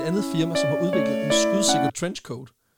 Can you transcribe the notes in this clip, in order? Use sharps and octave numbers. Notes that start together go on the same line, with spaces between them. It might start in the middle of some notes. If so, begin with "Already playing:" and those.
Already playing: E4 E5
C#4
C#4 D5
A3 C#5
E4 D5
C#4 F#5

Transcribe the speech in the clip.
andet firma, som har udviklet en skudsikker trenchcoat.